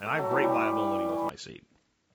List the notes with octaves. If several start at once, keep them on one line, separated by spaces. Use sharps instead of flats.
A3
F#3
E3
G3
E3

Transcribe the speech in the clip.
And I have great viability with my seed.